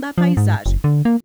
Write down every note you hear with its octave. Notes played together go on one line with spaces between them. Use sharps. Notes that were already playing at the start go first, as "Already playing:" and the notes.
F3
G#2
F#1
D3
A#3